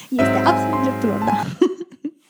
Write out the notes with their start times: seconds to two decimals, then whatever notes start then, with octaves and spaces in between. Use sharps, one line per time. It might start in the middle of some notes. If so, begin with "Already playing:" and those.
0.18 G#2 F#3 C4 E5
0.46 G#5
0.73 C6
1.22 A5
1.27 G#5